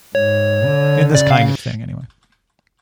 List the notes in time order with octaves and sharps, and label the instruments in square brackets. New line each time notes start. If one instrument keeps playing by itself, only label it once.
[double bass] G#2 [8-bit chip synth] C#5
[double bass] D3
[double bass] C#3 [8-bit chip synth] D5
[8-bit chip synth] F5